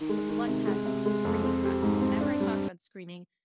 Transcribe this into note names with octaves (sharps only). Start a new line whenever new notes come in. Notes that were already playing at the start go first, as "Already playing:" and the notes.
Already playing: D#3
G#3
D#3
C3
G#3
C3
G#3
F2
C4
G4
G#2
C4
D4
G3